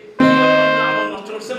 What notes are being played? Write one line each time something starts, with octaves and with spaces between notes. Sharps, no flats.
D#3 C4 C5